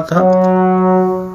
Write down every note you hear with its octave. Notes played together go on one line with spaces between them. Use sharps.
F#3